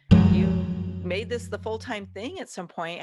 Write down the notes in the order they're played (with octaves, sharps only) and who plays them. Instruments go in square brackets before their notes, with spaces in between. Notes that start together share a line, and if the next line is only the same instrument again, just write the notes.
[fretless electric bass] F#2 F3 F#3 G#3